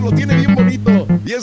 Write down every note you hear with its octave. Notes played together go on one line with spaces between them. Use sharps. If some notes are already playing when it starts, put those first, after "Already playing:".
Already playing: G#2
D#3
E3
G3
F#3
G3
F3